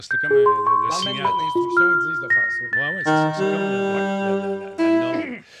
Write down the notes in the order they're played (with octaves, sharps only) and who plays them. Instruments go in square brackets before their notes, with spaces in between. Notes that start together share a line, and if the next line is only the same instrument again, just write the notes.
[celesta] G6
G#4
C6
C#6
G7
B5
F4
F6
A#6
A6
[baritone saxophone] D#3
G3
E4